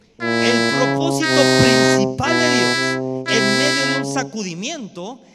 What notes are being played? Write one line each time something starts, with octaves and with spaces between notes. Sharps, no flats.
A#2 E4
C#3
C3 D#4
B2 E4
C3
C3 E4
C#3